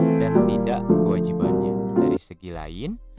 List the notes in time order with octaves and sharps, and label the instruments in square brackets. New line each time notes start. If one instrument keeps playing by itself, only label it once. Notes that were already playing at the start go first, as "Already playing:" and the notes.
Already playing: [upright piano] E3 A3 C4 F4 A4
A#2 G3 A#3
D3 F3 A3
C2 A#2 F#3 A#3
D3 F#3 A3 C4 F4